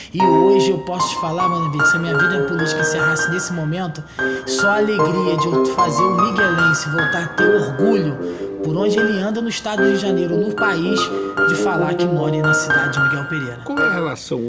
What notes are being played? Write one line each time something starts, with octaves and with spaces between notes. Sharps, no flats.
C3 A#5
C6
C#6
D#3 F6
C#3
F6
G6
C#3
D#3 G#6
G6
F6
G6
C3 G6
C3
F6
C#3
D#3 C6
D#3
C6
C3
A#2 C6
C#6
D#6
G6
F6
G#6
G#2 G6
G2
F2
G2
G2
G#2
G6
C3 G6
C3
G#2
G2 F6
F2
D#6
G2
G2 F6
G#2
F3
F3
D#3
F6
G6
F6
D#3 F6